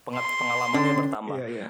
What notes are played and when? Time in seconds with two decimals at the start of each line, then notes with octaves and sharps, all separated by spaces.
0.15 C6
0.74 D3 C#4